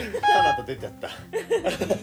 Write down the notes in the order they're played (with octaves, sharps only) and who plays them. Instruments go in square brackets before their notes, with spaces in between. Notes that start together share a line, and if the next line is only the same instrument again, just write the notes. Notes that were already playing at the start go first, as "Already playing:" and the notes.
[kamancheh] G#5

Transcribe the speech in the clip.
カナタ出ちゃった。い